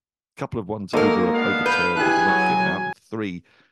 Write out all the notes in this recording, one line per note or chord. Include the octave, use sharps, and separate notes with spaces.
G#3 A#3 D#4 F#4 A4 A#4
B3 D4 F5
B4 G6
E4 G4 G#4 G#5 F#6
F#3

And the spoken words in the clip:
couple of ones over overturned that were not given out, and three